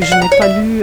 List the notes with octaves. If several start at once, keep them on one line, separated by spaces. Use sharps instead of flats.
F5
F#5
A#5
C#5
E5